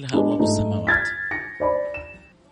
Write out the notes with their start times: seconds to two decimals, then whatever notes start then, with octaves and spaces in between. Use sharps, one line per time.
0.13 G#3 B3 D4 G#4
0.39 G#2 A3 D#4
0.87 F6 G#6 A6 B6
1.31 A#6 C#7
1.60 C5 D5 B5
1.94 E7